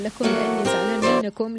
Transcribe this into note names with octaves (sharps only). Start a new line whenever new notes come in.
E3 F#3 A3 A#3 F#4
C4 G4 A#4
D3 E3 F#3 C5 D5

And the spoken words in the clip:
لكم لأني زعلان منكم.